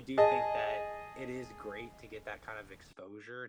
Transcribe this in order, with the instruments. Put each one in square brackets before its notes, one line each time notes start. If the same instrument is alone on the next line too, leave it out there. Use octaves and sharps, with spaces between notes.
[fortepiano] G#4 D#5 A5